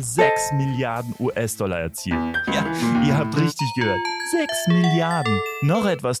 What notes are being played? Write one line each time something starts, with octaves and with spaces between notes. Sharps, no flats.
A4 C5 D#5
E2
G6
C#2
E3
A#2
D#2
A2
D3
A#5
F4
A5
G#6
E5
G#4
F#5
A6
A4
E7
B4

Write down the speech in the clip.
6 Milliarden US-Dollar erzielt. Ja, ihr habt richtig gehört. 6 Milliarden. Noch etwas